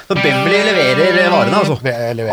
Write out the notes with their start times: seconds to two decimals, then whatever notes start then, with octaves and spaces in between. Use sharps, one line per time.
0.16 G3 G4